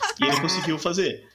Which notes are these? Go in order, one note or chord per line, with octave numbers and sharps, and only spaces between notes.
D4
D3
C#3
F#3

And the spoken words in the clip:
e ele conseguiu fazer.